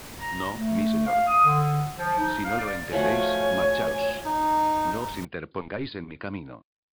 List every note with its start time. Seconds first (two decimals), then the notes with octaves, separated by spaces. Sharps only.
0.20 A#5
0.55 A3
1.06 F5
1.27 D#6
1.45 D3
1.98 F3
2.18 D#4
2.43 F5
2.58 D5
2.93 F3 A3 F#4 C#5 G#5
4.25 D#4